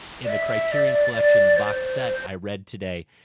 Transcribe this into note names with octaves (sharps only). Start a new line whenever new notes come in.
D5
E5
D5
D5
C5